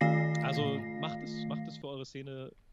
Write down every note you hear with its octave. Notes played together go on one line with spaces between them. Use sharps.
D#3 A3 F4 F5 A#6 C7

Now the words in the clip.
Also genau. macht es, macht es für eure Szene